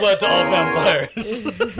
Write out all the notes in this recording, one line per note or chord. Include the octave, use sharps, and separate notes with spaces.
E2 C#3 A#4 C#5 G#5 C6